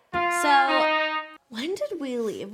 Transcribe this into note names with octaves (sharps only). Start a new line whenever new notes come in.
F4
D#4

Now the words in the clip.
So, When did we leave?